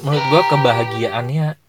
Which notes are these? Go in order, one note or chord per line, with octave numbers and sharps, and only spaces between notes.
G4 B4 A#5